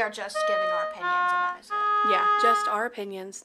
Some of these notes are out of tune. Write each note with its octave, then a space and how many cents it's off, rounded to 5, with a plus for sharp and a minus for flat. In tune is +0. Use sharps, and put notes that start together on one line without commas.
D#5 -5
F4 +40
G#4 +5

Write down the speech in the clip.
are just giving our opinions, and that is it. Yeah, just our opinions.